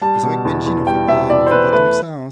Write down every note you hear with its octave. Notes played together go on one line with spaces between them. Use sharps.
G3 A5
B2
E2
E2
G3 G5
B2 E5
E2 D5
C5
E2 B4
A3 B4